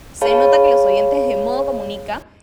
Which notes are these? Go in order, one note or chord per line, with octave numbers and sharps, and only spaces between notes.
G#4 C#5 F5 A5 B5